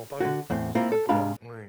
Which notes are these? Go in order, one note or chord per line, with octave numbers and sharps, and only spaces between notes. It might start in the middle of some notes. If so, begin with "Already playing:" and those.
D3 F#4
E2 A2 C4
A#3 C4 E4 F4
A4
G#2 C3 G#3 D4 F5 B5